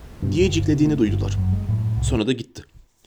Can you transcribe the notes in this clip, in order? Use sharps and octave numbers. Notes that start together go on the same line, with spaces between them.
G2
D1
G1
C3
A3
G1
F#2
G#3
A2
C2